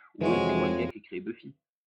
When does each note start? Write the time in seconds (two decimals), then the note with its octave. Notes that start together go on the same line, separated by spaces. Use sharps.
0.21 F2 C3 E3 G#3 E4 F#4 G#4 C#5